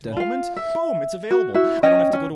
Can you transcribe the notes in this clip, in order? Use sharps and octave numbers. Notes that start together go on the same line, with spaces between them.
F4 F5
E5
F#4
E4 F#4 E5
C#4 C#5 D#5 G5
C#4